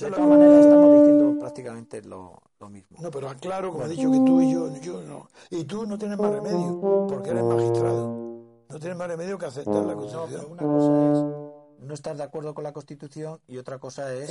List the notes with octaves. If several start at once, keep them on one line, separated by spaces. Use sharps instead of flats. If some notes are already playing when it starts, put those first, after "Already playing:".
D4
C4
G#3
F3
G3
A#2
G#2
D3